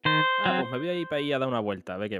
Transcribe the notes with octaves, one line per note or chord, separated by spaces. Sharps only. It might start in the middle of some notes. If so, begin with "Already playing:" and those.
D#3 C5
F#3 C4